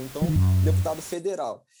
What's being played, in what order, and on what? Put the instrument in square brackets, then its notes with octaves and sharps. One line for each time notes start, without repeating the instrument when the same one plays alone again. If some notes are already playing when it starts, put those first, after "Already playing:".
[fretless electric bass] F3
D#3
F#2